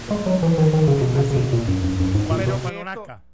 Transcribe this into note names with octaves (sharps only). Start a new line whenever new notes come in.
G#3
F#3
E3
D#3
D#3
C#3
B2
C#3
C#3
B2
A#2
F#2
F#2
F#2
G#2
A#2
B2